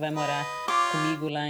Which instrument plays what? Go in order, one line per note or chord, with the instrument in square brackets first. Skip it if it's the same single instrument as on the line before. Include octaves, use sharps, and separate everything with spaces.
[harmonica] B4 D#5
[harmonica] F4 G4 C#5 [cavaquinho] D6